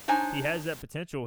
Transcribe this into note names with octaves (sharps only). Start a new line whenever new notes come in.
D4 D#4 C5 C#5 G#5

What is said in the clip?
he has that potential.